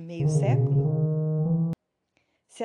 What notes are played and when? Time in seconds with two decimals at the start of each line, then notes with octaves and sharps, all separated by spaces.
0.19 C#3
0.25 D#3
0.35 C#3
0.45 B2
0.55 C#3
0.75 C#3
0.85 D#3
1.45 E3